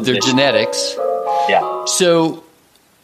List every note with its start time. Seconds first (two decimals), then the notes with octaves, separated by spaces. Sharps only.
0.20 C#4 E4 G4 A5 B5 D#6
0.34 A5
0.49 B4 C#5 D5
0.97 A4 A#4 C5 D5 F5 D6
1.26 F5 G#5 C6 D6
1.61 F#4 D#5 B5 C#6 D#6 E6